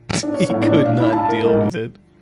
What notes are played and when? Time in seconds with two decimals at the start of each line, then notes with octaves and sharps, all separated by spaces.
0.23 D4
0.34 C#5
0.50 A2
0.62 D4
0.85 F5
1.00 E4
1.13 A5
1.29 A#4
1.44 G#2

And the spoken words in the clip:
he could not deal with it.